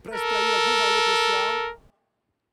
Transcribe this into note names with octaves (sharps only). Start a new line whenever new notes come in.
A4 A#4